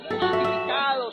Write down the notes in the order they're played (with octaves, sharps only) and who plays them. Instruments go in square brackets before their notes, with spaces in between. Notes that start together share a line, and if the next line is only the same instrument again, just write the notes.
[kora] A4
F#4
E5
E5